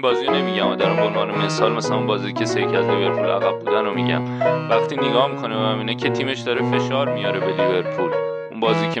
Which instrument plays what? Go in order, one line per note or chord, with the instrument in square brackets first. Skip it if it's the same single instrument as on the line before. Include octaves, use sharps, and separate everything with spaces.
[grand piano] F#4 A#4
[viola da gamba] F#3 [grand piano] E4 G#4
[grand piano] B3 D#4
[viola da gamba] E3 [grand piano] A#4 C#5
[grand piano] B4 D#5
A#4 C#5
[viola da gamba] D#3 [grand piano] G#4 B4
[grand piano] F#4 A#4
[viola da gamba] B2 [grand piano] G#4 B4
[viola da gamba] A#2 [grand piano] E4
[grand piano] F#4
G#4
A#4
G#4 B4
G#4 B4
D#5
A#4 C#5
A#4 C#5
G#4 B4
[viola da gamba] B2
[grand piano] E5
[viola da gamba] D#3 [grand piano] B4 D#5
[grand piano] A#4 C#5
[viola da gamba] C#3 [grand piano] G#4 B4
[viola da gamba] B2
[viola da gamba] A#2 [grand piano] F#4 A#4
[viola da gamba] B2 [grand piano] F#4 A#4
[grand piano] G#4 B4
[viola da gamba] D#3 [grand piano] B4 D#5
[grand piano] B4 D#5
A#4 C#5
B4 D#5
C#5
B4
A#4 C#5
[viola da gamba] E3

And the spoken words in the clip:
بازی رو نمیگم دارم به عنوان مثال مثلا اون بازی که سه از لیورپول عقب بودن رو میگم. وقتی نگاه می‌کنه و می‌بینه که تیمش داره فشار میاره به لیورپول. اون بازی که